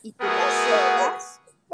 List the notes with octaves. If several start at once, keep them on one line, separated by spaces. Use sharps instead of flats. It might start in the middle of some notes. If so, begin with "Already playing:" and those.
A3 B3 F#4 G#4 A#4 F#5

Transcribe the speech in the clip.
y tú la aceptas,